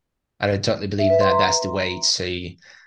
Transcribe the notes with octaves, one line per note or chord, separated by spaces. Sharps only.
E5
B4
C6
A#5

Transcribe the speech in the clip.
I totally believe that that's the way to